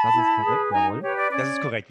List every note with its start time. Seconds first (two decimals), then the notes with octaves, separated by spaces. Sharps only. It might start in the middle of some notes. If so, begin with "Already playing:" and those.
Already playing: A5 B5
0.14 E4
0.44 G#4 B4
0.73 D#4 G#5 A#5
1.01 G4 B4 C#5
1.16 D5
1.31 C#4 D5